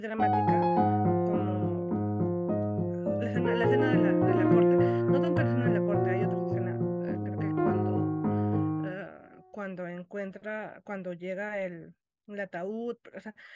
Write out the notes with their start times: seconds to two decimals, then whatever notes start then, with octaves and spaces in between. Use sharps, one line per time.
0.19 G#2 F#5
0.33 G#5
0.47 F3 G#5
0.62 G#5
0.77 G#2 F#5
1.05 F3
1.33 G#2
1.62 F3
1.91 G#2
2.20 F3
2.48 G#2 D#5
2.78 F3
3.06 G#2 D5
3.36 F3
3.45 A#4
3.63 A#2 G#4
3.79 D#4
3.93 F3 D#4
4.08 D#4
4.21 A#2 F#4
4.28 F4
4.36 D#4
4.45 F4
4.51 F3
4.78 A#2
5.08 F3
5.36 A#2
5.66 F3
5.94 A#2 F#4
6.22 F3
6.51 A#2
6.80 F3
7.09 G#2
7.38 D#3
7.57 F4
7.66 G#2 F#4
7.95 D#3
8.24 G#2
8.53 D#3